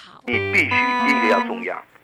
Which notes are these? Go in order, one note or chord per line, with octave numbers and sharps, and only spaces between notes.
G2 G4
B3 B5
A#3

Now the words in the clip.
你必须第一个要重要，